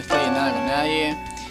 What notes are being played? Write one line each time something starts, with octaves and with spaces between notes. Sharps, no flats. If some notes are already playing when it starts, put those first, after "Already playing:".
C#4 F4 D5 F#5 A5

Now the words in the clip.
estoy en nada con nadie.